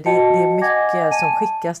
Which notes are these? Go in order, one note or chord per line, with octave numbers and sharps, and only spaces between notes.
F#4 D#5 G5 A5 C#7
D#5 F#5 G#5 D6 G#6 A#6
G#5 A5 D#7
A5